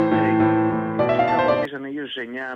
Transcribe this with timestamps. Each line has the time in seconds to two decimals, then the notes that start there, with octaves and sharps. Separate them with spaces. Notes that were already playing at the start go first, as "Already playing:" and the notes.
Already playing: A2 E3 C5
0.11 A2 E3
0.40 A2 E3
0.70 A2 E3
0.99 B2 D5
1.09 E5
1.19 F5
1.28 B2 A5
1.39 C5
1.48 D5